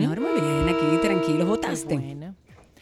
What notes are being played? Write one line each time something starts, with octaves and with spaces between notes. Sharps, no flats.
E4 A#4